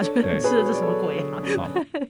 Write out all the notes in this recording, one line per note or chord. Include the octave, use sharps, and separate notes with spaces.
D4 A4 C#5
A4 C#5
B2
G#4 B4
F#4
C#5
D5
F#3 A4 C#5
D3
C#4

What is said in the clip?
觉得吃的这什么鬼啊？好。